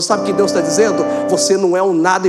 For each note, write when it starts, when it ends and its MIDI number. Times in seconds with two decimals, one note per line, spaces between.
0.11 1.57 43
0.11 1.57 48
0.11 1.57 55
0.11 1.57 62
0.11 1.57 74